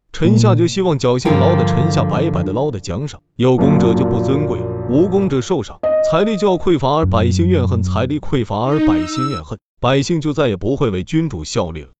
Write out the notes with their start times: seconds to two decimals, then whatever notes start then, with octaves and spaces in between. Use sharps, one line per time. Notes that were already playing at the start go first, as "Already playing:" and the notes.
0.25 A#2
1.25 G2 D3 F3 F4 A#4 G5
3.58 A#1 F#2 A#2 F3
5.83 D#5
7.03 F#2
8.64 D#4
8.95 E6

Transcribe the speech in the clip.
臣下就希望侥幸捞的臣下白白的捞的奖赏，有功者就不尊贵了，无功者受赏，财力就要匮乏而百姓怨恨，财力匮乏而百姓怨恨，百姓就再也不会为君主效力了。